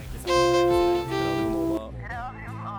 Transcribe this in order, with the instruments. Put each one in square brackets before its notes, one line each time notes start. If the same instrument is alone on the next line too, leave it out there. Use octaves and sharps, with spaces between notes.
[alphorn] F4 [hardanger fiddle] C5
[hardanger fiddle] A4
[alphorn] E4 [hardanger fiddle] G4